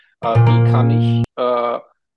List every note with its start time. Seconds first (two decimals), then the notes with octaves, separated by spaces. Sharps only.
0.23 A#3
0.35 A#2
0.46 A#3